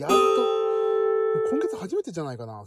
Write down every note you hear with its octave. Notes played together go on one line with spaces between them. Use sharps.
C4 G4 A4 A#5 D#6